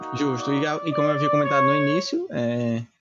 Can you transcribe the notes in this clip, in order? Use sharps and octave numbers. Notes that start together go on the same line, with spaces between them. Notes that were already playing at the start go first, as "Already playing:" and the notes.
Already playing: A#3 D#4 F#4
D5
D5
C#5